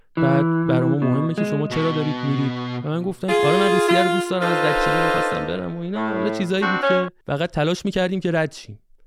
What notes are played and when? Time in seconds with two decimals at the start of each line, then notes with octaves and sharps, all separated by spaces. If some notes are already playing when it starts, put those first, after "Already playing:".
0.17 E3
1.02 B2
1.38 G#3
1.71 B2
3.29 F4 G#4
3.89 F4
4.41 D4 D#4 F4 A4 B4 C5
5.95 A2
6.61 C4 D4 F#4
6.82 C#4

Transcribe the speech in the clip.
بعد برای ما مهمه که شما چرا دارید میرید؟ و من گفتم آره من روسیه رو دوست دارم از بچگی می‌خواستم برم و اینا. حالا چیزایی بود که فقط تلاش می‌کردیم که رد شیم.